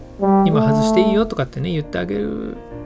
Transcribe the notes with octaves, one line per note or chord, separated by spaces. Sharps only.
G3
A3